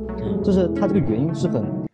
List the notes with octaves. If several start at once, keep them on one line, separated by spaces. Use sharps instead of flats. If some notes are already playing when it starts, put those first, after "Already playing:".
Already playing: B1 B2 G#3 A3
F#3
B2 G#3
E2
E2 E3
C#4
D#3
G#2 E3
G#2
C#3
A3
B2
A3
D#3 F#3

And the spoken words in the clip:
嗯，就是它这个原因是很